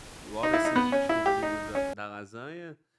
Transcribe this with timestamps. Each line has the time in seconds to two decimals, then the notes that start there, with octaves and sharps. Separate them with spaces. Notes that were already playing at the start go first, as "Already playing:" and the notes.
0.43 D#4
0.53 E4
0.65 D#4
0.76 B3
0.92 C#4
1.09 E4
1.26 G4
1.43 D#4
1.75 C#4